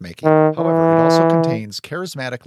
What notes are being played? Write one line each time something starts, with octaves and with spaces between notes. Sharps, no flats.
D#3
E3